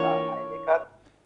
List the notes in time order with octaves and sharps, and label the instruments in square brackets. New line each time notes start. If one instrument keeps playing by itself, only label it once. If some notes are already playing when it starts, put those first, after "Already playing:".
Already playing: [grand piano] E3 A#3 D4 F4 A#4 [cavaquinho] C#5